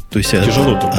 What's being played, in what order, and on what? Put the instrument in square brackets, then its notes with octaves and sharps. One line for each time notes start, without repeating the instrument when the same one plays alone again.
[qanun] C#3 [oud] C4
[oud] F#2 G3
C4